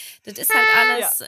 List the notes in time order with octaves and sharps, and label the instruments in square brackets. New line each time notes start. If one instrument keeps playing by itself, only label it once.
[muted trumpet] A4